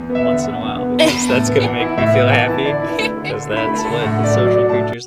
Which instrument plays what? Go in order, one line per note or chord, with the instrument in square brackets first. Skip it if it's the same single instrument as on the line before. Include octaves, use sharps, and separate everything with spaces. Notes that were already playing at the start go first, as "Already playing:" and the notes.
Already playing: [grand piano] E2
B3
E5
D3
F#5
E2
E2 F#5
B3
D3
B5
E2
A2 A5
B3
E3 F#5
E4
A2 E5
B3 F#5
E3 A5
E4 A5
D3 D5
E4
B4
A3
D3
D3
E4
B5
A3
A5
D3
A2 F#5
A3
D5
F#3
D5
D4
A2 A5